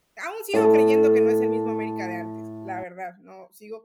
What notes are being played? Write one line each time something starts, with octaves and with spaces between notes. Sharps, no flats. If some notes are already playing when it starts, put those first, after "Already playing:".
A2 A4